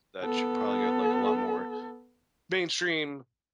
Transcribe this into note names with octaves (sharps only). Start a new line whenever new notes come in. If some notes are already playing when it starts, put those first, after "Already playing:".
B3 A4